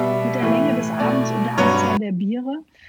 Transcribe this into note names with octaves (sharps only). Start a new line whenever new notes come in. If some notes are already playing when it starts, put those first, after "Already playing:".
Already playing: B2 G3 B3 E5
A2 E3 A3
B2 A3 D5
G2 F#3 B3 C#5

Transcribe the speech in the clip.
mit der Länge des Abends und der Anzahl der Biere.